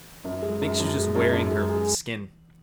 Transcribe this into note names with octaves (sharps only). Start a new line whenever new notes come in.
F#2
G#3
F#2
F#2
G#3
F#2
F#2
G#3
G#4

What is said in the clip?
I think she was just wearing her skin